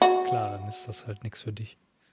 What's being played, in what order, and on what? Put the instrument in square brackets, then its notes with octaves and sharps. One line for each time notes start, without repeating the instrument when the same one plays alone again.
[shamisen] F#4